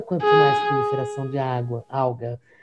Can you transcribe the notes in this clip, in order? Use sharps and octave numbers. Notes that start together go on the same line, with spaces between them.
G#4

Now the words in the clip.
Quanto mais proliferação de água, alga